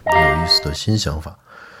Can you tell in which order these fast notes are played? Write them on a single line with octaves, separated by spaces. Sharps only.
D#5 A#5 G4 F5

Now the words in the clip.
有意思的新想法，